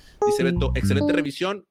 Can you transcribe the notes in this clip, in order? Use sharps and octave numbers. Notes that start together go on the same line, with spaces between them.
G#4
F3
B1
G2
D4